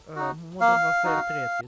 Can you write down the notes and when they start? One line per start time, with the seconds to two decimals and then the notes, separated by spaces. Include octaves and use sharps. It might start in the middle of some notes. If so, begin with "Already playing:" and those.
0.16 D#4 F#4
0.60 A#3 F5
1.04 D#4 F#4